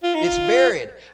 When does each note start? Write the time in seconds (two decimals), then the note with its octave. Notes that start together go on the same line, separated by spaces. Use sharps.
0.03 F4
0.15 D#4
0.24 F4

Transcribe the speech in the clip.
it's buried.